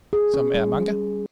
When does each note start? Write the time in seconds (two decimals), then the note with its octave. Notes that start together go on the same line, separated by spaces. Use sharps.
0.13 G#4
0.34 C#4
0.54 G3
0.74 G3